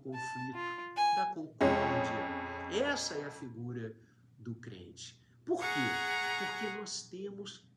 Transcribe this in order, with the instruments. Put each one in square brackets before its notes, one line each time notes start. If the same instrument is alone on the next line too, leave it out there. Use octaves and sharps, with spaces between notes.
[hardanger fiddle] A5
F4
G#5
[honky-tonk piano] F2 G#3 C#4
[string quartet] G#4 F#5 G#5 A#5 C#6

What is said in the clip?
conflito, da concórdia. Essa é a figura do crente. Por quê? Porque nós temos